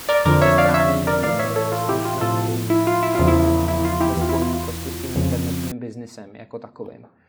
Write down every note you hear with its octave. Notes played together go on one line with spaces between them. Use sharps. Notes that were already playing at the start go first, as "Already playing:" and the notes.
A#4 D5
F2 D3 F3 A#4 D5
C#5 E5
D5 F5
C#5 E5
A#4 D5
A2 E3 D5 F5
C#5 E5
A4 C#5
F4 A4
E4 G4
F4
A2 F3 F4 A4
E4
F4
E4
E2 C#3 F3 F4
E4
E4
F4
E4 G4
E2 E3 F4
E4
F4
F4
F2 C#3 F3